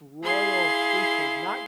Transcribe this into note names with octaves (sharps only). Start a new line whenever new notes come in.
E4 G#4 F5 C6